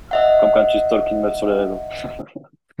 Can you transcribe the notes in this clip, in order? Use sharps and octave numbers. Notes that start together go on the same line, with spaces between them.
D#5 E5 F#5